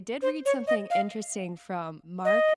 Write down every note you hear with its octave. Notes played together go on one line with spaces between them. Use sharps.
C5
C#5
D#5
F5
D#5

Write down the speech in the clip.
did read something interesting from Mark